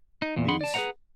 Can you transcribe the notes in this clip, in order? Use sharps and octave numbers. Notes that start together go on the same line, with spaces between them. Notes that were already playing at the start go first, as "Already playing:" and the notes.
D#4
E2 A#2
F2 G#4 F#5 B5 C6
D5 A5
G#4 B4 C5 D#5 F#5 A#5